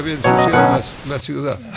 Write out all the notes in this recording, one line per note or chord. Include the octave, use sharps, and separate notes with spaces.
B2 F#3 C#4 C#5
D#5
B2 F#3 C#4 F#5